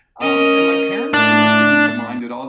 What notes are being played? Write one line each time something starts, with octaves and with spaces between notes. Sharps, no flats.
C#4 A#4 D#5
A2 D4